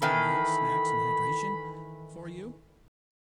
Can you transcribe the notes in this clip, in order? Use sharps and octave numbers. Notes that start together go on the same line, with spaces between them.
D#3 E3 A4 B5